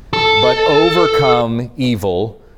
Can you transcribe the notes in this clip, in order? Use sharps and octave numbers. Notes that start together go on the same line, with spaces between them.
A4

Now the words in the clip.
but overcome evil